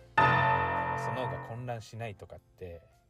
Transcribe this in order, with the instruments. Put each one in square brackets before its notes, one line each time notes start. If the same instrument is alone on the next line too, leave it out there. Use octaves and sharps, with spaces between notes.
[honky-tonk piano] F1 A5 D#6 A6 E7